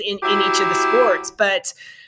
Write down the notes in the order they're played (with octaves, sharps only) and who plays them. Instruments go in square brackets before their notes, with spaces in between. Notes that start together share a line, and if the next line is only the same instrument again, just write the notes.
[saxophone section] F#3 E4 G4